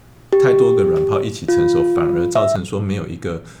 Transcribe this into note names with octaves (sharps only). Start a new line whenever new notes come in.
G4
F4
E5